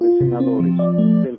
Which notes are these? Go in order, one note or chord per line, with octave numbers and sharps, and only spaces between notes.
F4
C3
C4
F3
D5
A3